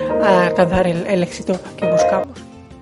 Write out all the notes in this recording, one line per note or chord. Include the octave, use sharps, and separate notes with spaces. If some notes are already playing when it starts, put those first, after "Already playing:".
Already playing: D#3 A#3 C5
A#4 D#5
A#4
A#4 D#5
C5 F5